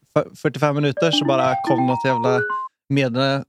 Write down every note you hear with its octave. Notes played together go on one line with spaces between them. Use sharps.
D5
D4
E4
F5
G5
E4
G5
A#5
A#5
G#4
F#6
C6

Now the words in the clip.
f- 45 minuter så bara kom något jävla meddelande.